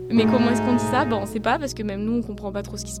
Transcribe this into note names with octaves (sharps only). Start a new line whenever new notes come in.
G#2 A3 D#4